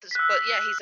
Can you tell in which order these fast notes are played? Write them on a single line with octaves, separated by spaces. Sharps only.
B6 F#6 E6